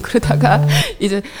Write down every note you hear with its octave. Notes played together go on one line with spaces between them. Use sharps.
D3
D3